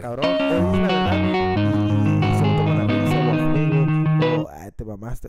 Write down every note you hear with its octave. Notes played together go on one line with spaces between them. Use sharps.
C#4 D#5
C#4
F#2
F#3
F#3 F#4
F#2
D#4
F#3
F#4
F#2
G#2 D#4
G#2
G#2
D#3
G#2 F#4
D#3
G#4
G#2
D#4
G#2
B3 D#4
D#3 F#4
B3
D#4
D#3
D#3
D#3
D#3
D#3
D#4 B4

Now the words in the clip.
cabrón. O dices la verdad y, y, y se lo toman a risa o a juego o "Ay, te mamaste.